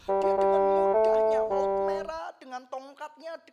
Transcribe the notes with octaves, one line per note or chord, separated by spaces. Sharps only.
G3
G3
G3
A3
G3